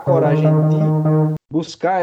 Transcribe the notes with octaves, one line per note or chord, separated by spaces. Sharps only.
C#3
D#3
D#3
D#3
D#3
D#3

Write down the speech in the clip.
coragem de buscar